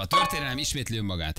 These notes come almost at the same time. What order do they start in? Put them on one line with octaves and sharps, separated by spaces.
C#6 D5 G#5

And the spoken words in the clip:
A történelem ismétli önmagát.